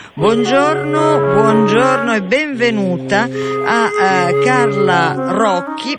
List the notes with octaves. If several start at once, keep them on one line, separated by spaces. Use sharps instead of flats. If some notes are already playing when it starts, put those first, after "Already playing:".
C#3 G#4
G#4
F#4
C#3
G#4
E4
C#4
D#4
C#4
C3
G#4
C#3
F#4
C4
C#4
D#4